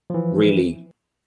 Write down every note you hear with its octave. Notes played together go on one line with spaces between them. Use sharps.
E3 F3